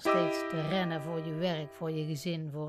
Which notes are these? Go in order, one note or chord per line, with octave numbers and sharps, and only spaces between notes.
E4 G4 D#5 D6 E6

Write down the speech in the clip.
steeds te rennen voor je werk, voor je gezin, voor